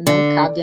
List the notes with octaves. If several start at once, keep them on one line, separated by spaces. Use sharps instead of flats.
D3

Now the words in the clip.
não cabe